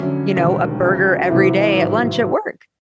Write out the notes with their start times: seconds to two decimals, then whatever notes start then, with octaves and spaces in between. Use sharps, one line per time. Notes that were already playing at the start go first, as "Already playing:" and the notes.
Already playing: F2 D3 F#3 A3 C#4
0.36 E1 D#2 D#3 G3
0.82 D2 C#3 F3
1.28 C2 C3 E3 A3
1.74 A1 G#2 D#3 F#3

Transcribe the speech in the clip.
you know, a burger every day at lunch at work.